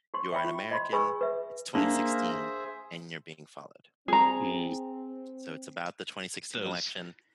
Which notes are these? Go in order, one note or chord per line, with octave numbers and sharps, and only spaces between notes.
G4 C6
E5 G5 B5
F4 G4
D#5 B5 C6
G#4 B4 G#5 B5 C#6 E6
B4 E5
A#3 D4 G#4 C5 E5
C4 G#4 A#5